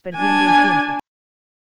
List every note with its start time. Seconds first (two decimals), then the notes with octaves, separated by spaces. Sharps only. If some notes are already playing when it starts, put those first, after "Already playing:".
0.16 D4 G#5